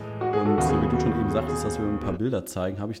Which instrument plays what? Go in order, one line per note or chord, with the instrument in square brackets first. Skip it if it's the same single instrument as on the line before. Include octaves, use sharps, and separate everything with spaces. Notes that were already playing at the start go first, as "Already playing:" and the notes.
Already playing: [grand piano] A2 E3 G#3
[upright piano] F#4
G#4
F#4 A4
[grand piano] D#2 C#3 F#3 B3 [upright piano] F#4
[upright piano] G#4
G#4
F#4
F#4
G#4
G#4
[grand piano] B2 G#3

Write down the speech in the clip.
und so wie du schon eben sagtest, dass wir ein paar Bilder zeigen, habe ich